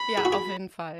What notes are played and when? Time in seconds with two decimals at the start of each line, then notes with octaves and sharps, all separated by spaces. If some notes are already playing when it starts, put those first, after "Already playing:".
Already playing: B5
0.18 G#4
0.25 F#4
0.33 G#4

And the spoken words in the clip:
Ja, auf jeden Fall.